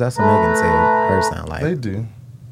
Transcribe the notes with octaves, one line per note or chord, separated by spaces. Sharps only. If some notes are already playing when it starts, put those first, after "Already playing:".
A3 B4 A#5